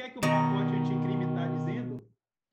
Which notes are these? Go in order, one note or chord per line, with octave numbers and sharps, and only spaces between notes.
B2 D#3 D#4 A#5